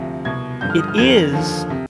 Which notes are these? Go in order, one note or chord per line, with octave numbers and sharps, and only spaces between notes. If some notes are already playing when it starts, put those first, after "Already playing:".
Already playing: D2 C3 F3
C2 B2 G#6
G2 D3 F3 G6
F6
D#6
F6
F2 D#3 G#6
D#2 D3 F3
C3